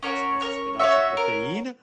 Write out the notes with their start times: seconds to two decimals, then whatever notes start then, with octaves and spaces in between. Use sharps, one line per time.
0.03 C#4 F#4 A#4 C#5
0.41 A#4 C#5
0.79 C#4 F#4 C#5 E5
1.17 A#4